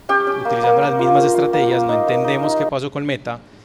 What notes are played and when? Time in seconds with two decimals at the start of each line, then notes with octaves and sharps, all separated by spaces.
0.09 C#4 G4 G5
0.27 C#4
0.45 A#3
0.63 A#3
0.81 A#3
0.99 F4
1.17 C#4
1.35 F4
1.53 A#3
1.71 A#3
1.89 D#4
2.07 A#3
2.24 D#4
2.43 D#4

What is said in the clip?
utilizando las mismas estrategias, no entendemos qué pasó con Meta,